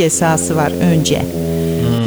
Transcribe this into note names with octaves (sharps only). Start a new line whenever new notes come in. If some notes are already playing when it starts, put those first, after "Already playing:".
F2
F2
E2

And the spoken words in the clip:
esası var önce. Hmm.